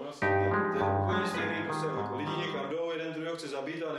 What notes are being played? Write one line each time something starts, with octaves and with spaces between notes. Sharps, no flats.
G2 D#4 G4
F3 G#3
G2
F3 G#3
B4
G#2 F4 G#4
D#3 G3
G#2
D#3 G3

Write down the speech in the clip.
No jasně. A to je úplně stejný, prostě jako lidi někam jdou, jeden druhého chce zabít, ale